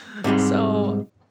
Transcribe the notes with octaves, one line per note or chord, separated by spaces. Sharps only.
G#2 C3 G3 G#3